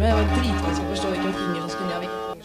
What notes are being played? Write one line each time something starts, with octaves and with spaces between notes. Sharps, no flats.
G2
F#2
F#2
G2
A2
G2
F#2
A2
A2
A2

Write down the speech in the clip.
med. Det var dritvanskelig å forstå hvilken finger som skulle ned, og hvilken finger